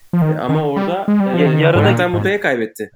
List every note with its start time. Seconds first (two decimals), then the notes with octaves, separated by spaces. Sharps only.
0.13 F3
0.22 D#3
0.49 D#3
0.76 G3
1.08 G#3
1.20 G3
1.34 F3
1.46 D#3
1.59 D3
1.76 G#2
1.86 A#2
2.13 G#2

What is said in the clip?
Ee, ama orada e, Ya- yarıda gitti. Moutet'e kaybetti.